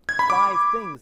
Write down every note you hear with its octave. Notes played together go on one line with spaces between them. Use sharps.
G#6
B5
D6